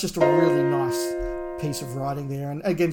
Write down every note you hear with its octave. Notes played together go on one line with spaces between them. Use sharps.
F4 C5 D#5 A#5